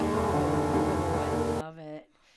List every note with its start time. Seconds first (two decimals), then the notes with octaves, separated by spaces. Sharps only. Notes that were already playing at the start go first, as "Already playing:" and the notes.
Already playing: F1 D#2
0.14 F1
0.34 D3
0.53 F1
0.73 D#2
0.93 F1
1.14 F1
1.33 A#3